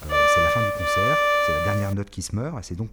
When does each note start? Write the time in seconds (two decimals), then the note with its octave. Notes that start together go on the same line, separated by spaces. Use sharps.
0.11 D5
0.80 D5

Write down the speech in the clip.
c'est la fin du concert, c'est la dernière note qui se meurt, et c'est donc